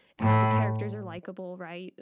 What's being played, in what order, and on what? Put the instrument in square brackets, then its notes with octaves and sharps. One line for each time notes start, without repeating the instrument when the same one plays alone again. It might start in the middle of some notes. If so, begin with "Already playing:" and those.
[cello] A2